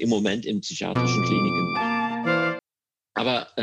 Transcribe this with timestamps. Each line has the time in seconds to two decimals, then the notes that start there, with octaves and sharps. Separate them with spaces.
0.95 F2 B2 D6
1.75 A#3 A5
2.25 E3 C5 D5 F5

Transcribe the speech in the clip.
im Moment in psychiatrischen Kliniken machen. Aber